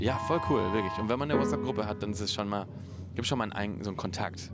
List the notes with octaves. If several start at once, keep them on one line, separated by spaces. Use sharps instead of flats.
E4 G#5 A#5 C6
G#3 B3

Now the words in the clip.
Ja, voll cool, wirklich. Und wenn man eine WhatsApp-Gruppe hat, dann ist es schon mal, gibt schon mal einen, so einen Kontakt.